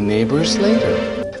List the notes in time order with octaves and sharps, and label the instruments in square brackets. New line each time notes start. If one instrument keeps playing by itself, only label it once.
[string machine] A3 B3 A4 A#4 C5 D5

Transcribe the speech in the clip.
neighbors later.